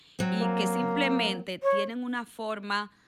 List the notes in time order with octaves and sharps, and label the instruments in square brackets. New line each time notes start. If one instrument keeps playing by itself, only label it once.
[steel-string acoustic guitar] F#3 C4
[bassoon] A#3
[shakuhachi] C#5